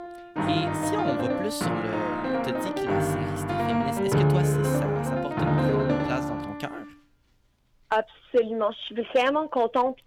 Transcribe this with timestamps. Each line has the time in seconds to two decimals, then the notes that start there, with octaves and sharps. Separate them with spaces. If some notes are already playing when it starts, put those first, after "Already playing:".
Already playing: F4
0.36 G#1 G2 D#3 D#4
0.46 F4
0.57 F4
0.67 D#4
0.83 D#4
0.99 F4
1.08 D4
1.19 C4
1.30 D4
1.61 A#1 A#2 F3
1.93 D#4
2.24 C4
2.34 A#3
2.45 C4
2.55 D#4
2.66 D4
2.76 G4
2.87 G1 G2 D#3
3.49 F4
3.60 A#3
3.70 A#3
3.80 A#3
3.97 G3
4.12 D2 D3 F3 G#3
4.43 G#3
4.54 G#3
4.64 C4
4.74 D4
4.85 G#3
4.96 A#3
5.06 C4
5.16 F4
5.31 D#4
5.37 D#2 D3 F3 F4
5.47 D#4
5.58 C4
5.69 G#3
5.79 C4
5.90 D4
6.00 D4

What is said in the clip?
Et si on va plus sur le. tu as dit que la série c'était féministe. Est-ce que toi, ça, ça porte une grande place dans ton cœur? Absolument. Je suis vraiment contente